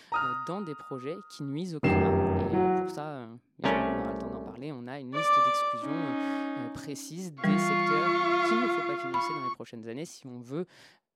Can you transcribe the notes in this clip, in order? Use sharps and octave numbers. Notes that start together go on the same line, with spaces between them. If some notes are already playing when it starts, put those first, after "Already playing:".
A#5 D#6 F6
F1 F#2 D#3 G4 C7 E7
E3 F#3 F#4
C2 C3 A3 C#4 A#4
D5 D6
C#4 D#4
E3 G3 F4 F5 C#6
B5 C#6